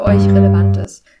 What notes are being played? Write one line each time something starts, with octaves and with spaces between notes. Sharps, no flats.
G2 G3